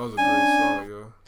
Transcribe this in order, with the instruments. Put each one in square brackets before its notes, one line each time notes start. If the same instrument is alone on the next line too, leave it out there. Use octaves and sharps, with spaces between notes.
[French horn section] C#4 D4 [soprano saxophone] G#5